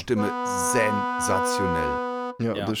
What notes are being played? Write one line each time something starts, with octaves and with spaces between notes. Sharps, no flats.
B3 B4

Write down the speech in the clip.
Stimme, sensationell. Ja, ja.